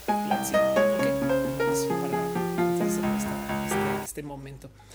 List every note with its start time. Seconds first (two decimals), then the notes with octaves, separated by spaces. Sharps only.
0.08 G#3 G#5
0.31 C2 G5
0.54 C2 D#5
0.76 G#3 C#5
0.99 C#3 C#5
1.22 C#3
1.29 C5
1.45 C#3
1.60 A#4
1.67 C#3
1.90 F3 G#4
2.12 F3 G#4
2.35 F3 G4
2.58 F3 F4
2.80 G#3
3.03 C#2
3.26 C#2
3.49 C#2
3.71 G#1 G4